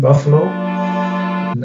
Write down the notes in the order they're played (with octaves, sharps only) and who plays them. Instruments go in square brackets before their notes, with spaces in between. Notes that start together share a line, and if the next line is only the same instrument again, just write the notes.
[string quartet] F#3 A#3 D4 F4 A4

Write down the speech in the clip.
Buffalo. En,